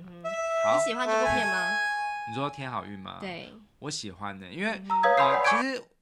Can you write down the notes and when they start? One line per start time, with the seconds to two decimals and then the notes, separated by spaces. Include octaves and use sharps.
0.25 E5
1.07 A3
1.25 G#5
4.90 A#5 E6
5.03 B4 C#5 F5 D#6 E6 G#6
5.17 G#5 B5 C6 E6 G6 C7
5.32 D5 F#5
5.45 G#5 C#6 D6 G6 G#6 D7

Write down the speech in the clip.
嗯、哼。好，你喜欢这部片吗？嗯、你说天好运吗？对，我喜欢的，因为、嗯、呃，其实